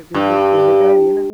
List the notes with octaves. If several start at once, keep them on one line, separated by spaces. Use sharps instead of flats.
G2